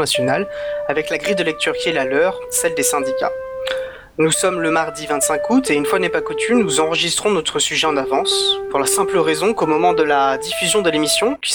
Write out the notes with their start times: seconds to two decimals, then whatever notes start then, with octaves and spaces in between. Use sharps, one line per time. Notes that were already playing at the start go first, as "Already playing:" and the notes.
0.15 D5
1.26 D5
1.69 B4
1.84 B4
1.99 C5
2.13 B4
2.58 B4
3.01 C5
4.34 D5
4.78 E5
5.23 D5
5.66 A4
6.55 G4
7.87 G4
8.31 G4
8.75 G4
9.64 A4
10.52 E5